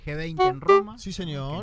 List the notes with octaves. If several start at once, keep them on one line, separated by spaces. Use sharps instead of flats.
F#4
G4